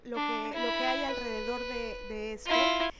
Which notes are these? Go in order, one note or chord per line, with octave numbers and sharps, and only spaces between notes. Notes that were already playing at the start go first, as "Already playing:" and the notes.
D4
E4 B5
B4
E4 F4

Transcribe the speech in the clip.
Lo que, lo que hay alrededor de, esto.